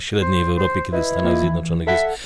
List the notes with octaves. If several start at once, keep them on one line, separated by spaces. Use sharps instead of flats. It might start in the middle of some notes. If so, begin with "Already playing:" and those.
C5
C5
E4 B4 D#5
A#3 F4 D#5
E3
A4 E5 F#5